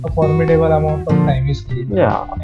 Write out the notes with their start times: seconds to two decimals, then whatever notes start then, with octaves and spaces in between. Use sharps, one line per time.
0.22 F#4
1.09 A#2 D3 F3 A#3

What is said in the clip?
formidable amount of time इसलिए Yeah.